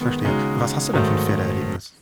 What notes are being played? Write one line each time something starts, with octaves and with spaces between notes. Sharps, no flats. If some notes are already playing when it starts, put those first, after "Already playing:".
Already playing: D#3 G#3 B3
C#3 G#3 D#4 F#4
G#2 D#3 F#3 A3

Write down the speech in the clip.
verstehe. Was hast du denn für ein Pferdeerlebnis?